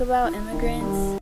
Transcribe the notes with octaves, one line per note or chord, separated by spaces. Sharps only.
E4
D#3
G3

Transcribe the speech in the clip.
about immigrants